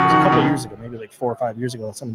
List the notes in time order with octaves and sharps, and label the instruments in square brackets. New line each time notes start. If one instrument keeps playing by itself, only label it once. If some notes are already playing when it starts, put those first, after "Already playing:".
Already playing: [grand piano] C#3 F3 [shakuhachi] F#4
[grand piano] D#3
C#3
B2 D#3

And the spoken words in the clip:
It was a couple years ago, maybe like four or five years ago that someone